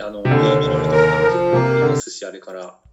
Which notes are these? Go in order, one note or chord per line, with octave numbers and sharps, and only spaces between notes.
C3
D#2 D3
D#2
A#4
F3
C3 A#3
D3